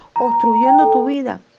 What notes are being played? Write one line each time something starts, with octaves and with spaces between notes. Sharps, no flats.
A#5
G5
A4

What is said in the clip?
obstruyendo tu vida